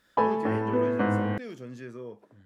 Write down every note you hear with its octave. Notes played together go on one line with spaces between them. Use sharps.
A3 G#5 B5
A2
B3
G#2